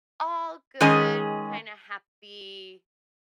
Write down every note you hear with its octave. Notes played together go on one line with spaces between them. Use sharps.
D#3 G#3 C#4 G#4 D#5 G#5